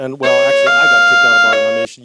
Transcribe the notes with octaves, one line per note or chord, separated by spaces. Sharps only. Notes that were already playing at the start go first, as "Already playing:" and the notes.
C#5
F5
C#5